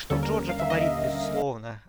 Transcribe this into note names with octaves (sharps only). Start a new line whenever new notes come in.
D#2 D3 G3 A#3 C#4 A4
A#4
F5
E5
D#5
E5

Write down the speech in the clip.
что Джорджия фаворит, безусловно.